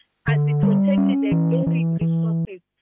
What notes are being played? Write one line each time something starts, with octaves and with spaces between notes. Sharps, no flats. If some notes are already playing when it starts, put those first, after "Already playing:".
D3
G3
C#4
E3
E3
E3